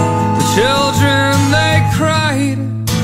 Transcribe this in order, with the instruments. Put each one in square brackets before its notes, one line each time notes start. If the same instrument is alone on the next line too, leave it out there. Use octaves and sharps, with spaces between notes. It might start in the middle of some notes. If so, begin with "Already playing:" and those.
Already playing: [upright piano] E3 G#3 B3 [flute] A5
[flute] G#5